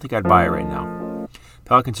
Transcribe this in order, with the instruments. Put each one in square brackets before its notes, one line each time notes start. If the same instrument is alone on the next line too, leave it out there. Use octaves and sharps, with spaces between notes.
[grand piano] F3 [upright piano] A3 C#4 F4 A#4 D#5
[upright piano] A3 C#4 F4 A#4 D#5